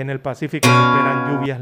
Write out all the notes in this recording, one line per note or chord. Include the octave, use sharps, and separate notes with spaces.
B2 C#4 F5